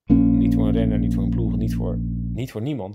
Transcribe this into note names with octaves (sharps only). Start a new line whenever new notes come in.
A#1 A#3 C#4